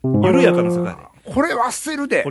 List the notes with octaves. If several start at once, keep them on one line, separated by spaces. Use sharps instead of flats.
C3
G#2
F#3
F3